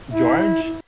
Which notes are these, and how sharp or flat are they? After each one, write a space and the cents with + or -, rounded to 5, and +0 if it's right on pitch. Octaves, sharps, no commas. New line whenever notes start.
E4 -20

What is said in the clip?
George,